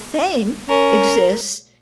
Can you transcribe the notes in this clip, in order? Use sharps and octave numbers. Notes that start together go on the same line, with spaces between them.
C#4 A#4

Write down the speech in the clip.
Fame exists,